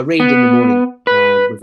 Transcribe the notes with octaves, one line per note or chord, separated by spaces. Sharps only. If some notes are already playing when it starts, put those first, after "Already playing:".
B3
B4